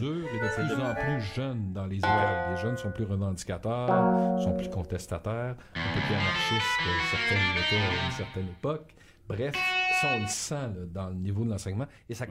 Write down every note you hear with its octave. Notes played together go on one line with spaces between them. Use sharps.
B4 A#5
A4 D5 E6 F#6
F5 F6
C#4
G5 F#6
A4 D5 E5 G#5
F3 F#5 A5 F#6
F#3 A#3
E2
C#2
F3
A4
B4
E3
F#4
A#3
D4
D#4
A2
C3
F#4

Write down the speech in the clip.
dur et de plus de- en plus jeunes dans les écoles. Ouais. Les jeunes sont plus revendicateurs, sont plus contestataires, un peu plus anarchistes que certains l'étaient à une certaine époque. Bref, ça on le sent là, dans le niveau de l'enseignement et ça Ouais.